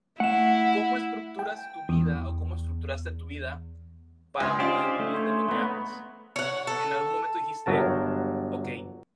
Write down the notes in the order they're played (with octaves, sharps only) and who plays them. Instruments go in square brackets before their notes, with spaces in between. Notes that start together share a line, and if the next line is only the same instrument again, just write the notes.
[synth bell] A3 E7 [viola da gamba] E4 [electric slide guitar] F#5
[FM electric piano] G5
E2
[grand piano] C#2 C6 G#6 [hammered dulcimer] D4 G#4
[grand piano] C#4 D#4 F4 [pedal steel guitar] G4 C5 D5
[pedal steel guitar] A3
[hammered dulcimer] C5 C#5
[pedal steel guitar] A3 B3 [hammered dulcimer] B4 D#5 A#5
[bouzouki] C#5 F#5
A4
[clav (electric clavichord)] G1 F#3 A#4 A5